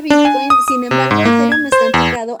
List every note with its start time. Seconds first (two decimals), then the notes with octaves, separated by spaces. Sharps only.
0.10 D4
0.25 G#5
0.50 D#6
0.68 D#6
0.91 C3
1.11 G#2
1.25 A#3
1.52 G#6
1.72 C5
1.94 E2